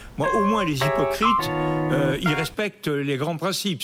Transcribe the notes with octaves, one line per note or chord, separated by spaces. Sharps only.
C5 C#5
G4 G#4 C#5 E5 A#5
C6 D6 E6
D#3 B3 F4 C#5 A5
F#4 A#4 F5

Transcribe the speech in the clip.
moi, au moins les hypocrites, euh, ils respectent les grands principes.